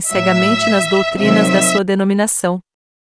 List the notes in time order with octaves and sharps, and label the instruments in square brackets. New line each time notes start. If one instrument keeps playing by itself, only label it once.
[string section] A2 F#3 E5
C3 D#3 F#3 E5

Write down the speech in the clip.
cegamente nas doutrinas da sua denominação.